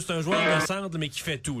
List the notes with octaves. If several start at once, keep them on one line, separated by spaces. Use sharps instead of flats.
E3
D#3